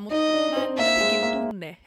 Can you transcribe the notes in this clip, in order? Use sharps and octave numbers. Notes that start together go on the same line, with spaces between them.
D#4 D#5
D4
C4
A#3 E5
G#3
A#3